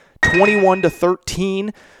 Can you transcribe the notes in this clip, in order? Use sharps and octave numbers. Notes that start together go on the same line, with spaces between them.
A#6
D#7
D#7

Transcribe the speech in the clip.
21 to 13